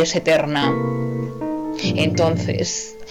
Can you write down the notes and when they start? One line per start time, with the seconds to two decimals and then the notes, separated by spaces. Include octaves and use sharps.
0.61 C3 A#3 E4 A#4 C#6 B6
1.41 D#4
1.83 G2 A#2 F3 G3